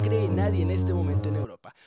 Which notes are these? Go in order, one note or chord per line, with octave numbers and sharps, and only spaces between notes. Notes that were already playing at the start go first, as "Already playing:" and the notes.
Already playing: G#2
F#2
G#2